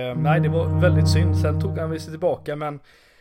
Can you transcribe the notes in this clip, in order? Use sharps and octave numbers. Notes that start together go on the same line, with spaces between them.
F#2 D#3